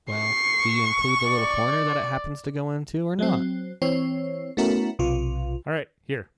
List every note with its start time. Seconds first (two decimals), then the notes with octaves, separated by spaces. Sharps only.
0.13 C#6 C7
1.31 D5
3.19 F#3 C4
3.82 E3 C4 C#5
4.57 A3 B3 C#4 E4 F#4 A#4
4.99 B1 C3 F4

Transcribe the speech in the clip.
Well, do you include the little corner that it happens to go into or not? all right here.